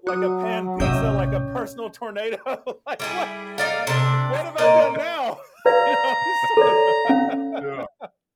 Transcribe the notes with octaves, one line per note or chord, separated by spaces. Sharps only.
F#3 F#4 D#6
A1 C3 C#4 C#5 D#5 E5 G6
G3 E4 G#4
D#4 D5 F5
C3 D4
A#2 A#3 D5 D#5
B4 D5 F5 A#5
A4 C#5 D5
C#4 F5